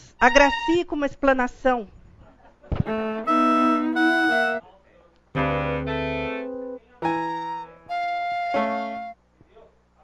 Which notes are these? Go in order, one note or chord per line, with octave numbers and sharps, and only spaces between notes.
A#5
A3
B3 D#4 E5
E4 F#5
A#3 E5
D2 G2 D3 C4 G#4 B4
A3
E3 G#5 A#5
F5
A3 C#4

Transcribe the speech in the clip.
agracie com uma explanação.